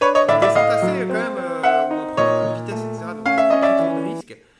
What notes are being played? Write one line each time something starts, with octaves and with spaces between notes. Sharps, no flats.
D4 B4 C#5
C#5 D#5
A2 D5 E5
D5 E5
A2 D#5 F5
F#3
C4
C4
C4 E5 F#5
D#4
A#2 C#5 D#5
A#2
A3
A3
C#4 F5
E5
C#4 D#5
D5 E5
E3